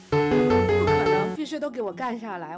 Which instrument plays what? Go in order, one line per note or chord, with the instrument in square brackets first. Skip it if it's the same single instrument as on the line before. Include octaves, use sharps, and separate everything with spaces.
[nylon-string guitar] D3 [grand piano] A4
[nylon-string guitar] B3 [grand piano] G#4
[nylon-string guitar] F#2 [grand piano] A4
[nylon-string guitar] F#2 [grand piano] G#4
[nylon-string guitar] D3 [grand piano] A4
[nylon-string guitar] F#3 [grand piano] A4